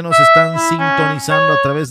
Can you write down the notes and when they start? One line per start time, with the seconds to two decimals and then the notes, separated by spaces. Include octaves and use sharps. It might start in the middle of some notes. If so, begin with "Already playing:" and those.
0.12 E5
0.55 E4
0.80 C#4
1.31 C#5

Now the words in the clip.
nos están sintonizando a través